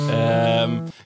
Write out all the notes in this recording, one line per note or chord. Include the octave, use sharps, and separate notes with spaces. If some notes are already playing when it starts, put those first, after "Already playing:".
Already playing: D3
E3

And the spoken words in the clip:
Um,